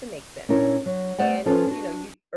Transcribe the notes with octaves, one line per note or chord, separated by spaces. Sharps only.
A#2 C#4 D4 E4 A#4 C#5
F#3
A3 B3 C5 D5 F#5
F3 C#4 F4 A4 B4 C#5
D4 F#4